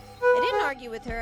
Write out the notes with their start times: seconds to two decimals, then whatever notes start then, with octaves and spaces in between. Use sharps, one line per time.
0.22 B4
0.52 G#4